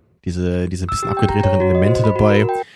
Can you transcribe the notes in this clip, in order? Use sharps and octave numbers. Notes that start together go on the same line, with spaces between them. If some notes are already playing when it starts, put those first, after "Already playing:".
E6
G4
G5
A#5
C#5
F#4
D#5
C5
B5
F#4
A#4
G5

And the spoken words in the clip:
diese, diese ein bisschen abgedrehteren Elemente dabei.